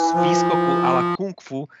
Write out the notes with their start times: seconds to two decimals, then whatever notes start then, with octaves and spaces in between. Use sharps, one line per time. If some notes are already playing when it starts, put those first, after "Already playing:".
Already playing: E3
0.14 F3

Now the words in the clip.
výskoku ala kung fu,